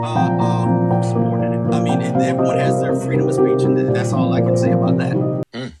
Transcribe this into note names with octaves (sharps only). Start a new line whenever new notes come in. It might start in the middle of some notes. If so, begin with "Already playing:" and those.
Already playing: A#2 A#5
F3 C4 G5
A#2 A#5
F3 C4
A#2 G5
F3 A#3
A#2
F3 A#3
C3 G5
G3 C4 F5
C3 D#5
A#4
G3 C4 C5
C5
C3 A#4
D#3 G3 C4 A#4
G4
A#4
C3 G4
D#3 G3 C4
A#2
F3 C4
A#2 A#4
C5
A#4
F3 C4
C3
D#3 G3
D#5